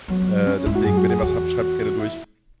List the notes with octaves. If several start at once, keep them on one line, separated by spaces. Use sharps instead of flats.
F#3 B3
B3
E3
C#3 C#4
C#4
G#2 E4
F#4
F#2 G#4
F#4
G#4
E2 F#4
E4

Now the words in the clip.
Äh, deswegen, wenn ihr was habt, schreibt's gerne durch.